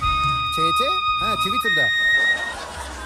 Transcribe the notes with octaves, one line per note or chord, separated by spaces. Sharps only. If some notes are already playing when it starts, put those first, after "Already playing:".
D#6
A#6